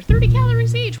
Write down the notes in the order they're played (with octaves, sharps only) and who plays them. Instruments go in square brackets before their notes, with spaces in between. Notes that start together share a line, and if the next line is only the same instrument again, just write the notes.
[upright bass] A#2